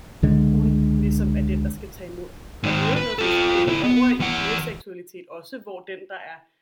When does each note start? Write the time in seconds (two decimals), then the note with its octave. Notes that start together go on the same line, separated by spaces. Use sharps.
0.22 C#2 D3 G#3
2.63 G#2 D#3
2.97 B4
3.19 F4 A4
3.67 D2 E4
3.84 B3
4.20 E3 F#5